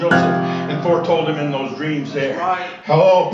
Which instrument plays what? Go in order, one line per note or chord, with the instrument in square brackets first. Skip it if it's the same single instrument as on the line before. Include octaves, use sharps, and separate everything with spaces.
[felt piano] G#1 C3 F3 F6 F#6 G#6